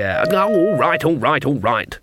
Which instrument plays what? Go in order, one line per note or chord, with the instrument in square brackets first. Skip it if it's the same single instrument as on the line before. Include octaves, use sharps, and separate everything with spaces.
[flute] D#5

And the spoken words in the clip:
air. Oh, all right, all right, all right,